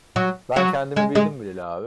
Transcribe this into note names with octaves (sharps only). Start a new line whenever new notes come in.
F#3 F#4
F#3 F#4
G#3 G#4
G#3 G#4